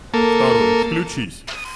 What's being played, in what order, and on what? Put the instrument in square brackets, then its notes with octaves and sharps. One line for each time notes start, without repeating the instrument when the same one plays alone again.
[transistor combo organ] A#3 A4